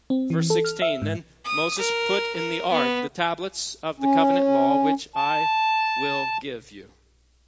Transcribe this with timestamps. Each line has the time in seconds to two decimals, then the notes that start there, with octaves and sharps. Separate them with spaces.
0.10 C4
0.30 E3
0.50 A4
0.65 F6
0.82 E5
1.02 G#2
1.45 D#6
1.79 A#4
2.36 A#4
2.71 B3
4.00 C#4
5.16 A5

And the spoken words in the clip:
Verse 16, then Moses put in the ark the tablets of the covenant law which I will give you.